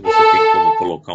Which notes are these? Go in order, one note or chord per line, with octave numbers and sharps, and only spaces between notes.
A4